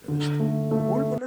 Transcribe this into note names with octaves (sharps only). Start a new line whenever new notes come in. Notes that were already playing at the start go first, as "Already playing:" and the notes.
D3
A3
A3